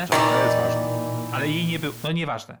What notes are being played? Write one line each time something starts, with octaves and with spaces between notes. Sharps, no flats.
A#2 D#3 E3 D#4 D5